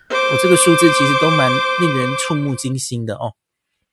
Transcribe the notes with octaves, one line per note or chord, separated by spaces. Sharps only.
C5 D6